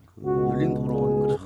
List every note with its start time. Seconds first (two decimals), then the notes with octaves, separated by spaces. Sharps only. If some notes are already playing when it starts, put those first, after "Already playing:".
0.23 C#2 B2 F#4
0.89 G#4